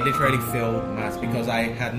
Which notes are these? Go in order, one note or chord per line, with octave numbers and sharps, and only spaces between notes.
E6
D#6
A#2 D6
F4
C4
F4
A#2
A#2